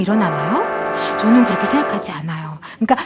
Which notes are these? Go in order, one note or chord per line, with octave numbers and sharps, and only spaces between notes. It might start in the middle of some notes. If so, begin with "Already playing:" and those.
B2 D3 F3 A3 D4 G4